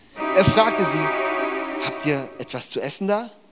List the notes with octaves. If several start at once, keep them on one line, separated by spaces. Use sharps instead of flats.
C#4 D#4 E4 F#4 G4 C#5